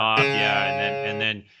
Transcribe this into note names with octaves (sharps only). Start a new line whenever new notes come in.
C#3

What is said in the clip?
off, yeah, and then and then